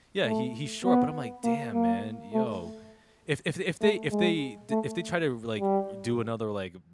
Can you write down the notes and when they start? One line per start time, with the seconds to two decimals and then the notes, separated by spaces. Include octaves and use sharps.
0.25 A3
0.85 B3
1.44 A#3
1.74 A#3
2.33 A3
3.81 A3
4.11 G#3
4.70 A3
5.60 G3